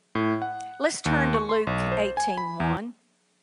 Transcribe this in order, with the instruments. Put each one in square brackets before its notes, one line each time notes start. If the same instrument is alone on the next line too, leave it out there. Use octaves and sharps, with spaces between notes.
[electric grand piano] A2
F#5
D#2
C#6
C6
B1
C5
G#5
B5
E2